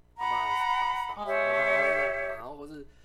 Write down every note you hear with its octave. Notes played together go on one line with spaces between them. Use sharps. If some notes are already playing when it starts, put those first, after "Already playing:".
F#5 A#5 B5
G4 C#5 E5